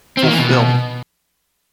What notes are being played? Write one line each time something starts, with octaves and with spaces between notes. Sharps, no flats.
C4
D#3
A#3
E3
B2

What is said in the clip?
fulfilled.